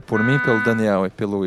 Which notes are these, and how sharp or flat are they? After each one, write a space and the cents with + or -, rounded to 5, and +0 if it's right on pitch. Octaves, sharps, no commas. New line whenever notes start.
B3 +15